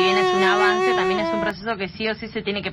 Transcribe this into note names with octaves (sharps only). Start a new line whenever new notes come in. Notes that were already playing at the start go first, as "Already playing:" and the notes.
Already playing: F#4
E4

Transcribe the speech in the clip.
bien es un avance, también es un proceso que sí o sí se tiene que